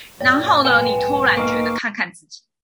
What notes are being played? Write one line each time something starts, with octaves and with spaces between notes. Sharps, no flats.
F#2 A#2 C#5 D5 G5
B1 G#2 B4 F5 G5 G#5
A#3 D#4 F5 C#6